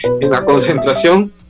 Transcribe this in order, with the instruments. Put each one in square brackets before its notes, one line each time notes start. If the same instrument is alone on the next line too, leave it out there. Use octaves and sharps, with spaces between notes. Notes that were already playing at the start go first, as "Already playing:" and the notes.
[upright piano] B2 B4
C5
G3
D5
B4
B2 C5
E5
G3
E5